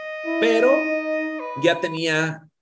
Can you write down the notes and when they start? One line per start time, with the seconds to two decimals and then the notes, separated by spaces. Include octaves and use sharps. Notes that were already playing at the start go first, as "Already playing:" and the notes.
Already playing: D#5
0.26 E4
0.64 D#4
1.40 B4